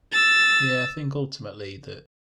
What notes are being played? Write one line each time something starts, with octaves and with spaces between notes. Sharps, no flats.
E6 A6